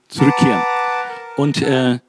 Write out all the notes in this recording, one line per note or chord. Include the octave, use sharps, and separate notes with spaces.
B4 F#5 A5 A#5 D6
A#4
A4 F#5